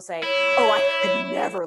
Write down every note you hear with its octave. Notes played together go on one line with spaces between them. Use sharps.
E4 C#5